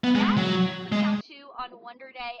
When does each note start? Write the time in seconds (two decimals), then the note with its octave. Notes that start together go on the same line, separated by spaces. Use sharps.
0.04 B3
0.15 G#3
0.37 F#3
0.92 G#3